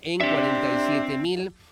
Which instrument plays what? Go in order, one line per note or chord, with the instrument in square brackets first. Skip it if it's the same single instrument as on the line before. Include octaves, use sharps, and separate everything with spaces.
[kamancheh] C4 [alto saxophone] D4 [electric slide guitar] G4 E5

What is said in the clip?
en 47 mil